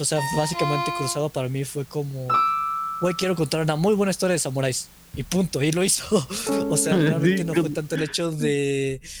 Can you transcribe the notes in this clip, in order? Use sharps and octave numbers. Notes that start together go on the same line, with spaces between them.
A#5
F4
D6 E6
G#3 C#4 A4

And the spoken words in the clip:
O sea, básicamente Kurosawa para mí fue como, güey, quiero contar una muy buena historia de samuráis. Y punto, y lo hizo. o sea, realmente no fue tanto el hecho de